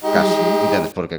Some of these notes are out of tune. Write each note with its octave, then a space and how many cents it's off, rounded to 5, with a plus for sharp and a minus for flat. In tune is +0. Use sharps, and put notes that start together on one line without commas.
G#3 -20 D#4 +25 G4 +25